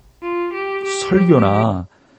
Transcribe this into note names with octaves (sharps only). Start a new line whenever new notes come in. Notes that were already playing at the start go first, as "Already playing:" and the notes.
F4
G4
G4
F3 G4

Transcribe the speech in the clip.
설교나